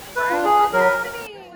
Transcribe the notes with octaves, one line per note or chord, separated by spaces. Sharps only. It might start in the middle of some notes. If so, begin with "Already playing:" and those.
B4
D4 F4
G#4
F#3 A#4